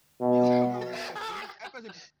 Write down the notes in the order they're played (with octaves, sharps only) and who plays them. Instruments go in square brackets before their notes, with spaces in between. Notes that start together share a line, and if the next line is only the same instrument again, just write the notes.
[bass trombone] B2